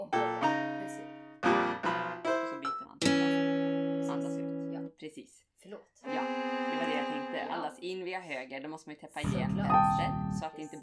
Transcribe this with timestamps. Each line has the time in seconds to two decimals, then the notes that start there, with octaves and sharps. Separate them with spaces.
0.13 A#2 A4 G5
0.41 C#3 D#4 A#5
1.43 A#1 F2 A#2 G3
1.83 B1 F3 F4 B5
2.25 E4 C5
2.65 E6
3.02 E3 C#4
6.04 B3 C4 G#4
9.23 D#1 C2
9.70 G5 A5 D#6